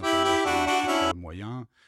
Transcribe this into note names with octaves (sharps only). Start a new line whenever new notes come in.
E4 G4
E4 G4
D4 F#4
D4 F#4
F#4
C#4 E4